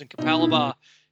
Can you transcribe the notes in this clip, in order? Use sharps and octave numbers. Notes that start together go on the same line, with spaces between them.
B2 D#4
E4
B2